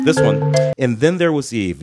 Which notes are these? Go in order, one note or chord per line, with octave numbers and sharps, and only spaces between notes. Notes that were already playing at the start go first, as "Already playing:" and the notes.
Already playing: C4
D3 A4 C5
D3
C5 E5